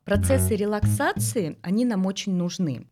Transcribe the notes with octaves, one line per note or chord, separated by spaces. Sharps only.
F#2
F2
F#2
G#2
A2